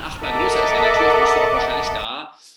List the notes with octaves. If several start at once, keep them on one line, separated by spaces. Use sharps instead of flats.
A4 A#4 D#5 E5 F#5 D6